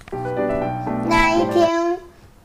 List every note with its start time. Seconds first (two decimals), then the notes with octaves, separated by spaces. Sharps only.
0.12 B1 G4
0.25 B4
0.37 B2 G3 D4 D5
0.49 E5
0.61 B1 G5
0.86 B2 A3 D4
1.11 A1 A5
1.23 G5
1.36 A2 G3 C5
1.49 D5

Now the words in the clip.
那一天，